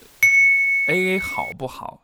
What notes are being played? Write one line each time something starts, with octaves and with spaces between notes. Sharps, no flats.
C#7